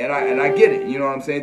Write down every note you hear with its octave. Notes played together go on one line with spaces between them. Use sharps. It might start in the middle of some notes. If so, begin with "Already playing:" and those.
G4